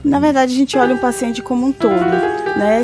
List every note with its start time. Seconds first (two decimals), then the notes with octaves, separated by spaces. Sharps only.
0.73 G#4
0.83 G4
1.80 E4
1.91 F4
2.01 F#4
2.12 G4
2.23 G#4
2.46 G4